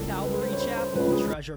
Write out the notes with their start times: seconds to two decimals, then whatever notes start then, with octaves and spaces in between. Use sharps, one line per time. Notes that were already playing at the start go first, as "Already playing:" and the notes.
Already playing: C#2 C#3 E3 G3 A#3 A4
0.24 B4
0.41 C5
0.52 C#5
0.60 C5
0.77 C5
0.95 C#2 C#3 F3 G#3 B4
1.12 G#4